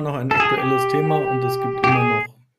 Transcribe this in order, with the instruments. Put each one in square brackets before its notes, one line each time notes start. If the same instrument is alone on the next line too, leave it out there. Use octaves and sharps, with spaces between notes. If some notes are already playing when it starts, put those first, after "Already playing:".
[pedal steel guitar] A4
G#4
G4
G4
G#4